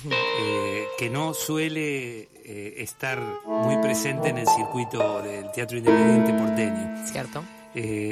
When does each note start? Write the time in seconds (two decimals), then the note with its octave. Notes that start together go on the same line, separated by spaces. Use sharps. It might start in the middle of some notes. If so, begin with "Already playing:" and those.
0.11 A#4 C5
3.09 G#4
3.46 A3 E4
4.15 D#3 E3
4.47 A5
5.00 D#5
5.87 A3 E4 A#4